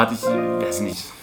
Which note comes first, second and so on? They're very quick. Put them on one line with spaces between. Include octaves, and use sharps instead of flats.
C5 F5 D5 F4 D#5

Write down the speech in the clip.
hatte ich, weiß nicht,